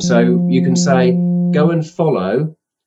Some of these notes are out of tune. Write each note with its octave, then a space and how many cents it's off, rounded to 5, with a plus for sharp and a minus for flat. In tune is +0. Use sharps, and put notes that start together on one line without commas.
F3 +15